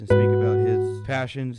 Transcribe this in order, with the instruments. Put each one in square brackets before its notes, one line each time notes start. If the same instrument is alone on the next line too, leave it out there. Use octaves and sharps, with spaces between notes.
[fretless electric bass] G#2 [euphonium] F#4 [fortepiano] B4